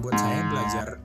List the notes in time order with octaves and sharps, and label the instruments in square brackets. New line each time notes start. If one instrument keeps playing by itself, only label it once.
[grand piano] G#2